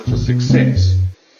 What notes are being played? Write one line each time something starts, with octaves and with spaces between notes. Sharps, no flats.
G#1 B2
B2
C3 G#3 B3 C4
F#2